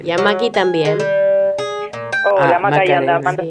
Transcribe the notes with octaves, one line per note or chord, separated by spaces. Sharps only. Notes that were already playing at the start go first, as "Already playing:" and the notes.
F#3
G#5
G#3
G3
G#4
A#2
G5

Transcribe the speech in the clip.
Y a Maki también. Oh, Ah, la Maca y anda, manda Sí.